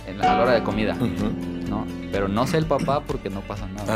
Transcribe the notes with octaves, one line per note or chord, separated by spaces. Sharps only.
F2 G3 A#4 F#5